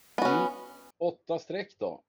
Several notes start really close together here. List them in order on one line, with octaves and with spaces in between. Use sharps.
B3 F#4 C#4